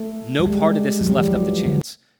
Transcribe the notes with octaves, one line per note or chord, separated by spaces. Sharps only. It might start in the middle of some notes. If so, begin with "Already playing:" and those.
Already playing: A3
G3
G#3
F#3
G3
E3
F3
F#3
D3